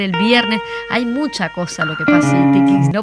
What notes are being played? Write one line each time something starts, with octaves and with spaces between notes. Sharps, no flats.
A#4
F6
D4
C#3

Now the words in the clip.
el viernes, hay mucha cosa lo que pasa y, no